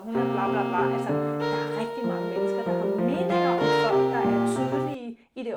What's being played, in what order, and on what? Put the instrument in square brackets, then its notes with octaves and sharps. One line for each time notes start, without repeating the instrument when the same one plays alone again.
[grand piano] C3 [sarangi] A#3
[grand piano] C3
C3
D3
[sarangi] A#4
A#4
[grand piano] F3
G3
F3
G3
F3
F3
[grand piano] F3 [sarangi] F4
[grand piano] D3 [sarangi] A#4
[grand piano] C3 [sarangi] G4
[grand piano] A#2
C3
C3